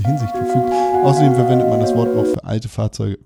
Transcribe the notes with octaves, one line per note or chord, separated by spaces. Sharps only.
B3 F5
B3
F#4
F#4 F5
B3
G#5
B3
F#4 F#5
F#4
F5
B3
F5
B3 D#5
F#4
F#4
A#3 C#5
F#4
B4
D#4